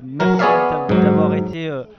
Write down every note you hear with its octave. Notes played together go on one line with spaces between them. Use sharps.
F#3 A#4
B3 G#4 C#5 D5 E5 F5
G#2 F#3